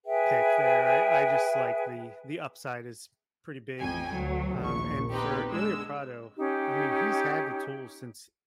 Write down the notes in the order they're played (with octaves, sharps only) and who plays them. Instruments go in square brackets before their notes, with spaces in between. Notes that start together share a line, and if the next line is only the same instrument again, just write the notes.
[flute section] G#4 B4 E5 G5
[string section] A1 F2 G5 G#5
D2 F#3
A#1 D#2 A#2 C#6
B3 C4 D#4 G4 B4
D3 G#3 E6
[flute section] C#4 D#4 G4